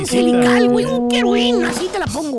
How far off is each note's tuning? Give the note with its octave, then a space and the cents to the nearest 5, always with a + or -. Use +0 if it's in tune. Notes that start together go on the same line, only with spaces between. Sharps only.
B3 -20
B3 -45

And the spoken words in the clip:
angelical, güey. Un querubín, así te la pongo,